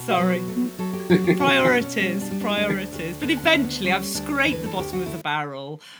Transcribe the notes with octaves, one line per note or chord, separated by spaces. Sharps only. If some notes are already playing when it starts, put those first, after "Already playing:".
Already playing: B2
F#3 B4
A3
F#3 A4
G4
F#3 F#4
G4
B2 F#4
D4
B2
C#4
G3 C#4
D4
G3
D4
E4
D2 D4
D2
D3 D4
C#4
D2
B3
G3 C#4
D2 D4
E3
B4
A4
D2 G4
F#4
A3 E4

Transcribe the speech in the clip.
sorry. priorities, priorities. But eventually, I've scraped the bottom of the barrel